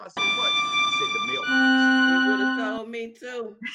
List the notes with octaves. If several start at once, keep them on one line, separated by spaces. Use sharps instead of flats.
D6
C4 F#6